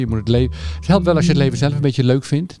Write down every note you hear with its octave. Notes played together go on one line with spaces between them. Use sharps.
D#2
D#2
D#2
F3
F3
A#2